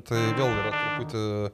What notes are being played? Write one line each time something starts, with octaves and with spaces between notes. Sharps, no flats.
D#3 C4
D3
D#3
D4
D3
D4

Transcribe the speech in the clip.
tai vėl yra truputį